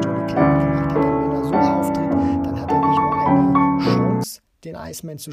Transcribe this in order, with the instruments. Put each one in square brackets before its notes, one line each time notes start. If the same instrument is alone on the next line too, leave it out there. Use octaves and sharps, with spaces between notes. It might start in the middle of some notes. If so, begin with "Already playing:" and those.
Already playing: [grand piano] A1 A2 E3 G3
D2 C#3 E3 G3 D5 F#5
D2 D3 A3 C#4 E4
G2 E3 G3 C#4 F#5 A5
F#1 E2 C#3
F#2 D3 A3 F#5 A5
A5 C#6
A5 C#6
A5 C#6
D2 C#3 F#3 C#4 G5 B5
A5 C#6
C#2 B2 F#3 A3